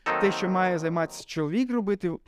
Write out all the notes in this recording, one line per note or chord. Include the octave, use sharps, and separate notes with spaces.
D#3 F#3 A#3 C4 D#4 A4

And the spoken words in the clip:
те, що має займатися чоловік робити,